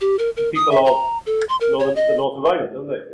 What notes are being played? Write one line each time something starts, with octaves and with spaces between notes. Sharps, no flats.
G4
A#4
A#4
D#6
E5
A#5
A4
C6
A#4
C#5
D#5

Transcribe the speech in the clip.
people of northern, the north of Ireland, don't they?